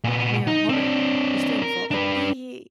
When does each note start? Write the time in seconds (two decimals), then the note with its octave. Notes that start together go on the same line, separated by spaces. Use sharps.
0.04 A#2 B3
0.47 D#4
0.69 C4 D4
1.62 A#4
1.91 D4 B4